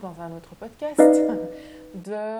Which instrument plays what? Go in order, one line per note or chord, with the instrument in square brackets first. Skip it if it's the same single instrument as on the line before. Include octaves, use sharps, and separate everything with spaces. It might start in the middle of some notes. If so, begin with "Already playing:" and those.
[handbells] D#4 B4 D5 D#5 F5